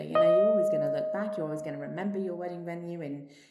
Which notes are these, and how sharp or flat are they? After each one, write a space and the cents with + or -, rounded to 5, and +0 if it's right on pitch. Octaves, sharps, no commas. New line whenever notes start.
D#5 +5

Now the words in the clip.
You know, you're always going to look back. You're always going to remember your wedding venue in